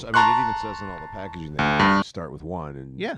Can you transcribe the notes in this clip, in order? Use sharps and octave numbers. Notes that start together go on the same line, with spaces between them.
A5 A#5 C6 C#6 F#6
D2
G2